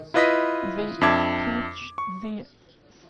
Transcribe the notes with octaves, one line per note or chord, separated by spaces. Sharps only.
E4 F4 B4 D#5 D#6 B6
F2 D4 E5 A5 D6 G#6
C#6